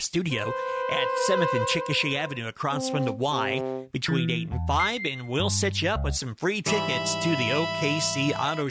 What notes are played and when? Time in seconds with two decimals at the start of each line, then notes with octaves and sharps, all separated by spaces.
0.34 B4 C5
2.72 C4
3.32 C3
4.08 E3
4.52 E2
4.80 C7
5.39 G2
5.95 C#2
6.66 G#2 E3 G3 E5 B5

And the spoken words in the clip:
studio at 7th and Chickasha Avenue across from the Y between 8 and 5, and we'll set you up with some free tickets to the OKC Auto